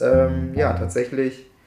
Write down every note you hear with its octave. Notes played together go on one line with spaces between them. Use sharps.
E2
F2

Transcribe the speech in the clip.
ähm, ja tatsächlich